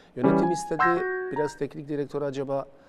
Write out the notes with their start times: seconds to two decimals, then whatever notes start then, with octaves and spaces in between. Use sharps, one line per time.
0.24 E3 G3 C#4
0.43 G#5
0.79 F#5 C6 E6 G6 G#6 A#6
0.97 F#4
1.36 A#5